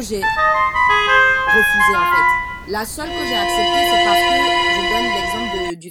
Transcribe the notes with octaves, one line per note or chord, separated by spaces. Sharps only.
A5
D#5
C6
B5
G#4
C5
G#5
C6
F4
B5
F4 B5